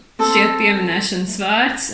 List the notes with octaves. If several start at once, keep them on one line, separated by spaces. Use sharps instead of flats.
C4 A4 A5 E6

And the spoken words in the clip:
šķiet pieminēšanas vērts.